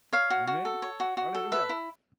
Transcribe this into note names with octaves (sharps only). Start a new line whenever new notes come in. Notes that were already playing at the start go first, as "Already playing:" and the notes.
C#5 F5
F#4
F#4
A4
C#5
F#4
F#4
A4
B4 E5
E4